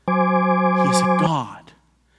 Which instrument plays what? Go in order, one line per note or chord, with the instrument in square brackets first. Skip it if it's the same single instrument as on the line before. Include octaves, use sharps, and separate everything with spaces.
[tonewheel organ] F#3 C5 G#5 D6